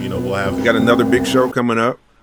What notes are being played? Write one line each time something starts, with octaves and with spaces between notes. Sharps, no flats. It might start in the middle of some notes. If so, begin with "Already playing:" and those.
Already playing: B2
B3
C2
C2
B3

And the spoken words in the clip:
you know we'll have we got another big show coming up.